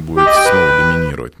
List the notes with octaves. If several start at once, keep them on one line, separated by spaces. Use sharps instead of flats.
G4
D#5
G5
B4